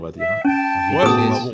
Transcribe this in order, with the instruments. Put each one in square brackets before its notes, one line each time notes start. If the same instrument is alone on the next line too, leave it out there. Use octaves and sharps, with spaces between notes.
[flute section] E5
[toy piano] C#4 [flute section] G5 A5
[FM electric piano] A2 B3 F#4 [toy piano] G#4 D#6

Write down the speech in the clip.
va dire. Hein. Dans une ouais, pièce, bon.